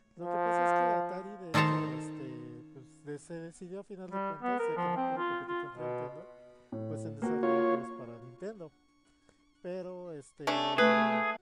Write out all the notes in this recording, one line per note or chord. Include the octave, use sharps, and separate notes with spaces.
F3
D#3 D#4 A4 C5 A5 A#5
G3
B3
A#4
F3
C4
F4
F4
B2
A2
A#3 F#4
F4 C#5
A3 C#4 D4
A3 G#4 B4